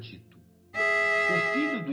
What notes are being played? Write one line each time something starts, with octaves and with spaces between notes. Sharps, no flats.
G#4 E5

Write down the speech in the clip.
Tito. O filho do